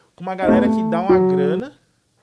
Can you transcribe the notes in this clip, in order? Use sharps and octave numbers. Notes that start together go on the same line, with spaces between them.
D#4
A3
B3
A3
F#3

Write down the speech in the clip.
com uma galera que dá uma grana